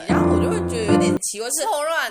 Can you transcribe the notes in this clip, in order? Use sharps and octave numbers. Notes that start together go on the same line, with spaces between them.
F2 E3 D4 F4
G2 F3 D4 F4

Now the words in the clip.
然后我就会觉得有点奇怪，是错乱。